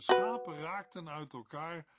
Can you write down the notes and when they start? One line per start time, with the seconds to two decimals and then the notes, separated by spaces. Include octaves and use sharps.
0.09 F#4 B4